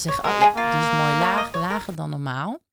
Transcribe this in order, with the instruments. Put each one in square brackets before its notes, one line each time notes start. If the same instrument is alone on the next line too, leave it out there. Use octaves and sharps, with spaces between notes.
[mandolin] C#5
[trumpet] G#3 [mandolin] A#4
[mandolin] G#4
[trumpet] A#3 [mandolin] F4
[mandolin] C#5
D#5
C#5
A#4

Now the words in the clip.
zeggen: Oh ja, die is mooi laag, lager dan normaal.